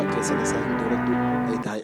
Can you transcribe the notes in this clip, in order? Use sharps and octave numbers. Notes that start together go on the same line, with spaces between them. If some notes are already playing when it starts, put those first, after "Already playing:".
Already playing: D3 G3 D4
E2
D3 G3 D4
B1
B2 B3
B1
B2 B3
D3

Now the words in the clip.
adkaysanaysaa in dowladdu ay tahay